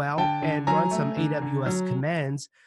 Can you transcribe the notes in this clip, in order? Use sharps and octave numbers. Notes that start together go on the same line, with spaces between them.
D3 G5 A5
D3
F#3 G#5 A#5
A3
D3
D3
F#3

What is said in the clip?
out and run some AWS commands